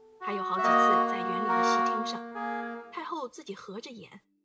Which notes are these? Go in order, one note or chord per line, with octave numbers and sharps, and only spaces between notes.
F#4
E5
A#3 D#5
F#4
A#3 A#4
A#3
A#3 G#4